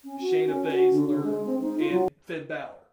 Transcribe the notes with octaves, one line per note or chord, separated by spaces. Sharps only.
C#4
F#4
C#4
F#4
D3
D3
G#3
C4
D#4
F4
F#3